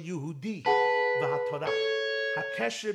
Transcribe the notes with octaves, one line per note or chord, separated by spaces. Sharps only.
G#4 B4 F#5 A5
A4 C#5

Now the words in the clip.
יהודי והתורה, הקשר